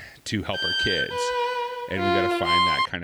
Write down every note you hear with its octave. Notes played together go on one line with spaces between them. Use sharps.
G6
B4
F4
C6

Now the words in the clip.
to help our kids. And we got to find that kind